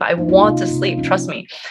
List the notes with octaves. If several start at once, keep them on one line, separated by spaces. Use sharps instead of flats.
A#3 D#4
F4
D#4
C3
C3
F3 C#4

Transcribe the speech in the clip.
I want to sleep trust me.